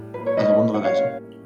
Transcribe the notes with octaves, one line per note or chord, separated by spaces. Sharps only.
B4
C#5
C#4 B4 D#5
F#5
B4 C#5 F5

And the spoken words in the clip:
al segundo de la ESO.